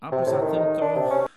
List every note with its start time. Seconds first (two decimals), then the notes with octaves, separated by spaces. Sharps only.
0.12 C3
0.26 A2
0.41 D#3
0.56 D#4
0.81 D4
0.96 C3
1.10 C#4